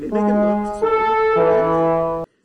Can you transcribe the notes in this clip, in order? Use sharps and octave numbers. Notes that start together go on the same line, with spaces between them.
G#3
A4
E3